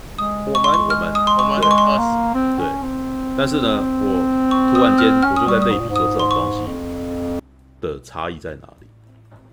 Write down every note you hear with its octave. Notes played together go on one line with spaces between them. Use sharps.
G#3 D#6
C#6
C6
C#6
F6
D#6
C6
C#6
G#3 C6
C#6
C6
A#3
C4
C#4
C4
C4
C#6
D#6
F6
C#4 F6
D#6
G3 C#6
D#6
G#2
A#2
G#2
D#6
C6
C#6
F2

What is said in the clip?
我们我们我们对二十对，但是呢，我突然间我就在类比说这种东西的差异在哪里？